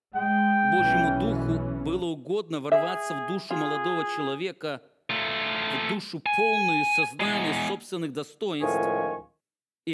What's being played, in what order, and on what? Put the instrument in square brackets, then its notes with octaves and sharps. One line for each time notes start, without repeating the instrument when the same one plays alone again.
[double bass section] G#3 [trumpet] G5
[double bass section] B1 E3 C#4
[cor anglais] G#4 [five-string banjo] E5
[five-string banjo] F4 [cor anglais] G#4
[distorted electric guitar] A3 F4
G#5
E2 G#3
[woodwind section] C#2 A2 D#3 F3 G#5 C#6